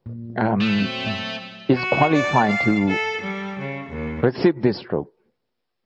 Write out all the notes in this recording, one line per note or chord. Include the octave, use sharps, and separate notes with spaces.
A#2
A3
F#3 C4
E5
F#4
D5
F5
A4
G3
C#3
D#2